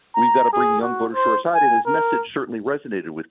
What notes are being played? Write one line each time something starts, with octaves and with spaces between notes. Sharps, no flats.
A#5
G#4
F#4
C5
G#5
A#4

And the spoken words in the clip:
we've got to bring young voters to our side, and his message certainly resonated with